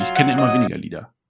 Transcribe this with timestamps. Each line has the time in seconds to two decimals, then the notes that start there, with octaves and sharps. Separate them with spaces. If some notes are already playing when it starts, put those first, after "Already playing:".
Already playing: F#3 F4
0.16 F#5
0.38 D#5